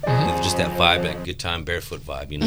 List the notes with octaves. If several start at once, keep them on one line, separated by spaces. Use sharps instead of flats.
D5
F2 G#4 C5